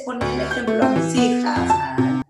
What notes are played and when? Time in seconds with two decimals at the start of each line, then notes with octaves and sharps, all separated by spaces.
0.21 D2
0.51 G6
0.67 A3
0.82 C4
0.96 E3
1.17 B3
1.56 F2
1.70 A5
1.98 C3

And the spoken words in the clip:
ponía el ejemplo a mis hijas, al